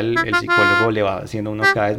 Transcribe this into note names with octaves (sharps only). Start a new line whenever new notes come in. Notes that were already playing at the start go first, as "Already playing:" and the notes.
E4
F4
F4
G4